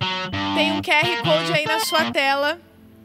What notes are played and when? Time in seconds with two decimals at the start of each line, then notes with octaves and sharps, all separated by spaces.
0.02 F#3
0.33 G2
1.05 A#3
1.25 E3
1.67 A4
1.84 C6
1.99 A#2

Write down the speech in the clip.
Tem um QR Code aí na sua tela.